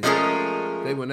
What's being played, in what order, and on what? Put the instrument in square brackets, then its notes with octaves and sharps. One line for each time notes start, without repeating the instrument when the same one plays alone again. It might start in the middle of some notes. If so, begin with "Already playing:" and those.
[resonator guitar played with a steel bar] F3 G#3 A3 C#4 G#4 A#4